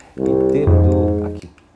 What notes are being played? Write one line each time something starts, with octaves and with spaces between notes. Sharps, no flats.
C2
F2 G#2